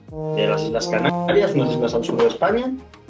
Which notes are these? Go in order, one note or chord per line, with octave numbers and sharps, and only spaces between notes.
D#3
F3
D#3
F3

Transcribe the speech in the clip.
de las Islas Canarias, unas islas al sur de España.